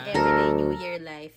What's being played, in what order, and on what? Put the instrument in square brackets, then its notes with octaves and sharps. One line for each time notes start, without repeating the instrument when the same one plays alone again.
[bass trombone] D2 [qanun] A4 A#4